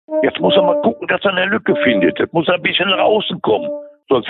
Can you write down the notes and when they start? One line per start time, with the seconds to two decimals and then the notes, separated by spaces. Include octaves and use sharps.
0.10 D#4
0.41 D4
1.67 D4
2.93 D#4
3.56 D4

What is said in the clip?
Jetzt muss er mal gucken, dass er eine Lücke findet. Jetzt muss er ein bisschen nach außen kommen. Sonst